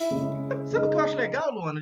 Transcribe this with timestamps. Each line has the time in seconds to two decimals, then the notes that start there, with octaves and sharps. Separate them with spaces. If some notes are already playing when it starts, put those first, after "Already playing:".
Already playing: E4 E5
0.11 C#3 G#3 C#4
0.71 C#3 G#3 D#4